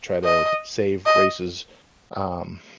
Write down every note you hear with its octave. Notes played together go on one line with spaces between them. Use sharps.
D#5
D#5